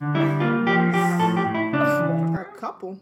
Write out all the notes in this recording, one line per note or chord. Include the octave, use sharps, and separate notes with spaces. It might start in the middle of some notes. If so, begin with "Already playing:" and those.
Already playing: D3
G3 E4
A#3 F4
F3 G4
F3 G4
A2 A4
G4
A2
E4
C#3 D4
E3